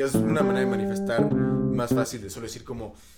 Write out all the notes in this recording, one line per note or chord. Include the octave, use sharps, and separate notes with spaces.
A#1 A2
G3
D3 G#3
C#2 C3
C3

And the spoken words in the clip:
Es una manera de manifestar más fácil de solo decir como...